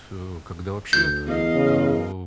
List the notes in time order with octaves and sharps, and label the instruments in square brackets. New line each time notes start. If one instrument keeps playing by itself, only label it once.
[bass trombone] D2 [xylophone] G6
[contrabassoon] E2 [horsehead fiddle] D#5 F5
[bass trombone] C#3